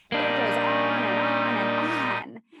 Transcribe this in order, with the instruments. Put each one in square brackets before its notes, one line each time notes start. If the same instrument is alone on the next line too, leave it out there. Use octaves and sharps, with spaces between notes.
[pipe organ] A#2 G3 D#4 [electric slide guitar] A#3 D4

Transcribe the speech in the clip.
it goes on and on and on.